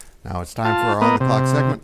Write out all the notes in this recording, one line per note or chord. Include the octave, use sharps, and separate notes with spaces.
F4 A5
A#3 B3 D#5
C3